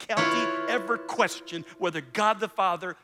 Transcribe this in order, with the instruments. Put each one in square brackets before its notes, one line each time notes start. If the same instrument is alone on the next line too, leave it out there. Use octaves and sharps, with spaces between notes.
[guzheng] E4 F4 B4 C#5